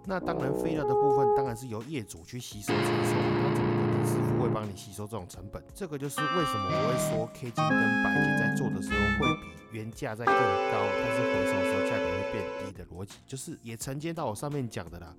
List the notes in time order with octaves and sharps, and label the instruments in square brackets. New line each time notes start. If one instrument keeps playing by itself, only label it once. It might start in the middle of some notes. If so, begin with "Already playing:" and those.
[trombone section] B1
G#4
[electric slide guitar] A#2 D3 G#3 F4
[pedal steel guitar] C4 [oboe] D6
[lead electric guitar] D#3 G3 [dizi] D#5
[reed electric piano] D#3 G5 C#6 [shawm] D#5
[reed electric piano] G#3 C4 [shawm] G#5 [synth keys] E6
[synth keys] D3 G3
[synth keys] C2 G2 G#3 [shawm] A4
[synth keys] D#3 B3 [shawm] D6
[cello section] C4 A4 B4 [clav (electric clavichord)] G4 [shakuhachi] C#5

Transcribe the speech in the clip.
那当然废料的部分当然是由业主去吸收承收嘛，他怎么可能师傅会帮你吸收这种成本？这个就是为什么我会说 K 金跟白金在做的时候会比原价在更高，但是回收的时候价格会变低的逻辑，就是也承接到我上面讲的啦。